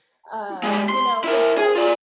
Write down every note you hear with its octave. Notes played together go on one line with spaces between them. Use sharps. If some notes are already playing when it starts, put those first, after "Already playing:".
G3 G#3
C6
E4 A#4
G#4
F4 D5